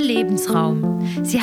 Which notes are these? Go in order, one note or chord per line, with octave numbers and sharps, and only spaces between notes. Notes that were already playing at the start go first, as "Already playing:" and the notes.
Already playing: D4
F#4
A3
F3
D4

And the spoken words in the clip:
Lebensraum. Sie